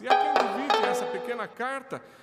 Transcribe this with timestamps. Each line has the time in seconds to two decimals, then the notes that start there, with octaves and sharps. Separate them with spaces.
0.10 G#4 G5
0.36 F#3 G3
0.70 G#4 A4
0.83 B3